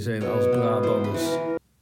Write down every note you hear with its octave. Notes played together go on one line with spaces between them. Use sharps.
B2 C#5
B3
E3 C5
B4
E3
A#4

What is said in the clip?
zijn als Brabanders